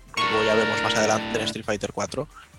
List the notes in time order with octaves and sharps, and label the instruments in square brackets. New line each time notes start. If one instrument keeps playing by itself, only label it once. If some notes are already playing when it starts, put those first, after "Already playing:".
[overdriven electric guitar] A2 D4 [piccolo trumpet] A#4 [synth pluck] C#6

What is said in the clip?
que luego ya vemos más adelante en Street Fighter 4